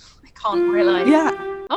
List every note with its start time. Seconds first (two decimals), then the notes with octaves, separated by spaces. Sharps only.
0.53 F4
0.97 G4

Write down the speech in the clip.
I can't realize. Yeah, Oh